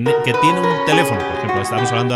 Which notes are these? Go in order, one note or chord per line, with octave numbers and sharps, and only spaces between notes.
B2 A#4
B2
B4
C#4
A#4
C#4
C#4 G#4
B2
G4
G#3
F#4
B2
B2 G4